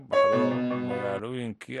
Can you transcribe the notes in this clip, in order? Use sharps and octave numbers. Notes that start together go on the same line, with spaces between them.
C#5
B2
B2
B2
B3